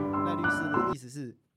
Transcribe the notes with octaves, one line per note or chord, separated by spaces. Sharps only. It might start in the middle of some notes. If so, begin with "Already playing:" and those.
Already playing: G2 D3 G3 B5 D6
C6 E6
D6 F#6
B2 F#3 C6 E6